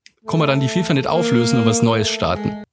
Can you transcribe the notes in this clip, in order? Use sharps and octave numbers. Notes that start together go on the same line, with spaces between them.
A3
A#3
A3
G#3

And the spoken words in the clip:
kann man dann die FIFA nicht auflösen und was Neues starten?